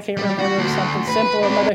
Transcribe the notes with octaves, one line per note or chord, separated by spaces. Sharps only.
G3
F#4
D2
B4
C4 D5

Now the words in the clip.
can't remember, it was something simple. Her mother